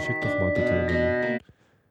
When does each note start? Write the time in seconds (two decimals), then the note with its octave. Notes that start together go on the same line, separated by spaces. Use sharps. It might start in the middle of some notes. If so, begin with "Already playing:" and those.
Already playing: D#3 F#4 B6
0.22 D4
0.55 B2
0.88 B2 A#6
1.23 A#3